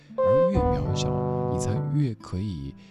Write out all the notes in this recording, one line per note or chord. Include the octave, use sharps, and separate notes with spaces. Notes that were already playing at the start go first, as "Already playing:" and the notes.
C5
D1 A#1 G2 B3
G2 B2 D3
D3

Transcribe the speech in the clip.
而越渺小，你才越可以